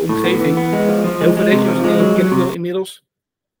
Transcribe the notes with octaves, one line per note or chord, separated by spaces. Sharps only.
A2
B3
E3
B3
G#3
F3
F3
G#3
G#3
C3
F3
G#3
F#3
F#3
C3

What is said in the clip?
omgeving. Heel veel regio's in Nederland ken ik wel inmiddels.